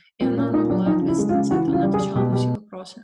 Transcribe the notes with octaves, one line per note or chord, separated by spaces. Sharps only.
A#2 C4
A#2 C#4
A#2 D#4
F#3 D4
F3 D#4
C#3
E4
G#3
F4
C#3
E3 F#4
C#3
F4
G3
G#4
G3
B2 G4
B2 G4